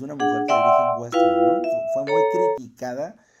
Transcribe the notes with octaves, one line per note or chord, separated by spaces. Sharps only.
D4 G#4 F#5
D5 E5 F#5 G5 C6 E6
E4 F4 B4 F5 G5
E5
A4 C#5 A#5